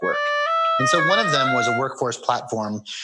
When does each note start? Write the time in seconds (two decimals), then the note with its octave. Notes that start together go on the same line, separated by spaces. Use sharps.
0.03 C#5
0.13 D5
0.46 E5
0.79 D#5
0.98 C#5
1.10 D5
1.23 D#5
1.34 E5
1.47 F5